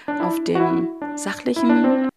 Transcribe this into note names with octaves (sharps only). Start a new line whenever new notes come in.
D4
E4
F#4
E4
D4
E4
D4
C4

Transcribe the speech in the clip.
auf dem sachlichen,